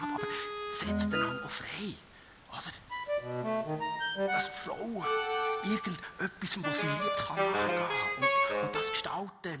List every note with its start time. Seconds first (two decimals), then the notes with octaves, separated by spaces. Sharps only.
0.01 D4
0.18 G#4
0.81 E2 G#3
1.12 E4 B4 D#6 F6
2.91 B5
3.08 D5
3.20 B2
3.43 A3
3.65 D#3
3.80 A#5
4.01 G6
4.16 G3
4.28 F#5
5.02 A4 F#5 G5 D6
6.63 D4
6.79 G#3
7.00 D5
7.37 G3
7.53 G#2
7.67 F3
7.90 G#4
8.21 C#5
8.50 G#2
8.75 A4